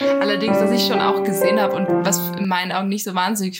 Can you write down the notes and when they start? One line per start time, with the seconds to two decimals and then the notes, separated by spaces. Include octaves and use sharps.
0.01 C#4
0.48 G3
0.94 G4
1.41 C5
1.88 F3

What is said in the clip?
allerdings, was ich schon auch gesehen habe und was in meinen Augen nicht so wahnsinnig